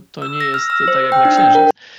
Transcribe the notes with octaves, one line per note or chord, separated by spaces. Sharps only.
E6
A#6
F6
E6
C5
G5
D4
G5
A#4